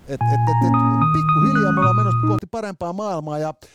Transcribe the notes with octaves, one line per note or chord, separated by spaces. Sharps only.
A#2 G#5
A#5
A#3 C#4
D#6
D#3 D#6
D#6
G#3 C#4
F#6
C#6
A#2 D#6
D#4